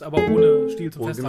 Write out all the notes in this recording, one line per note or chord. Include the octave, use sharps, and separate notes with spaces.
G#4
A3
C4